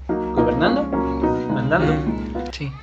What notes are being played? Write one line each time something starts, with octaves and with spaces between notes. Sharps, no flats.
F#3 A#3 D#4
F3 A#3 D#4
F3 G#3 C#4 F4
A#2 F#3 A#3 C#4
B2 F#3 B3 D#4
C#3 G#3 D#4
F#3 C#4 F4
A#2 G#3 D#4
B3 F4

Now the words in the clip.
gobernando, mandando Mm, sí.